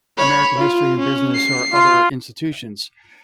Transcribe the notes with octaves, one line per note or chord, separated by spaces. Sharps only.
C#5 B5
F4
C#4
C7
F4